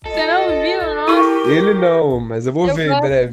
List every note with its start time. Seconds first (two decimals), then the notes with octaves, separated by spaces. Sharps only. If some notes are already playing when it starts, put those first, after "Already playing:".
0.06 F4 A4 D#5
1.08 E4 G4 A#4 C#6